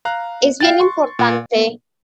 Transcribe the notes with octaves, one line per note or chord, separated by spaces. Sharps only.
F5 A#5 F#6
F5 G5 A6
C6 C#6
A#2